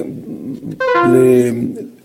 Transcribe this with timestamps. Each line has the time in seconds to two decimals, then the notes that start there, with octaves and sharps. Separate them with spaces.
0.80 C5
0.87 B4
0.94 F4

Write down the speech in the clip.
le